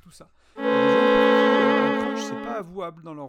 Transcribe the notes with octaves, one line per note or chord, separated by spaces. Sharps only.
A3 C#4 B4 C5